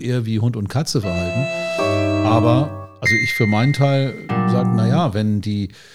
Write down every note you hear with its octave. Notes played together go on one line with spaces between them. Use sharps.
F3 E5
G2 D#4 G4 C#5
A#6 C7
A#2 F#3 G3 D4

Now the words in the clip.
eher wie Hund und Katze verhalten. Aber, also ich für meinen Teil sage, naja, wenn die